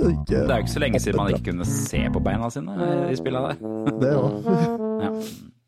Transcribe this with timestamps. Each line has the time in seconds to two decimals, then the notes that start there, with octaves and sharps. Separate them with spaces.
0.02 D2
0.29 A1 G#2
0.46 A#1
1.64 A2 C#3
1.94 D1 C#2 G#3 B3
2.76 F3
3.13 E2
3.61 A2
4.09 G#2
4.45 A#3
4.78 A3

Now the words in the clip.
Ikke Det er jo ikke så lenge siden man ikke kunne se på beina sine i spillet der. Det òg. Ja.